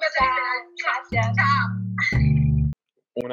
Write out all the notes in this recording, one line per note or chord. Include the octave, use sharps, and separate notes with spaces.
F4
A2 F#3
D2 B2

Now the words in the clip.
beso. Gracias. Chao. Un